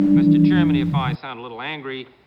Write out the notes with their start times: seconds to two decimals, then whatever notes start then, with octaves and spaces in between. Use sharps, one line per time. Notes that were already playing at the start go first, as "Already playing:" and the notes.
Already playing: G3 D4
0.16 E3
0.54 F#2
0.93 D3